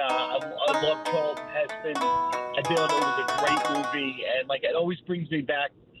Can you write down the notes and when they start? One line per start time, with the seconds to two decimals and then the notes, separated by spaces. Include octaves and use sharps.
0.09 B3 D#4
0.41 D#3
0.68 C#4
0.74 G#3 D#4
1.05 B3 D#4
1.37 A3
1.69 A3
1.95 F#4
2.01 B3 E4
2.32 B2 F#4
2.65 E3 G#4
2.77 F#4
2.89 E4
2.97 B3 F#4
3.28 A3 F#4
3.38 G#4
3.47 F#4
3.57 G#4
3.60 B2 F#4
3.75 G#4
3.84 F#4